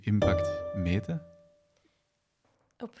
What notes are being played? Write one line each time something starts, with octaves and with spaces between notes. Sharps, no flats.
F2 D#3 D5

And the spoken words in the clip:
impact meten? Op